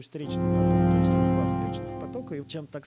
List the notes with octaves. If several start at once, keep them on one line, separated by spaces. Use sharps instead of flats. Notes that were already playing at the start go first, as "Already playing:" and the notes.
C2 G#2 F3 C4